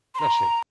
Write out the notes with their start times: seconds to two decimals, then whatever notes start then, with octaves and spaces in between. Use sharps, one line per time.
0.15 C6
0.19 A#5